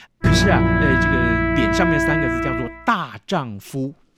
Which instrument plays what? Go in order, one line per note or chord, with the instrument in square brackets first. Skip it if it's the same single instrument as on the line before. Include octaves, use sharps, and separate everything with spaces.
[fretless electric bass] A#1 F#2 A#2 [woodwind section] E4